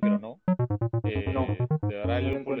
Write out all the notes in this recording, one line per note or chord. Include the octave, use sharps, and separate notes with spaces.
G#3
F#3
B2
G#2
A#2
A#2
G#2
F#2
F#2
F#2
G#2
B2
D#3
G#2
F#2